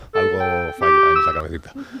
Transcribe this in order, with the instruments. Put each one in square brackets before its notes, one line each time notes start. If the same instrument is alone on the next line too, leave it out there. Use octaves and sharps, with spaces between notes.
[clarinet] A4
G5
G4
E6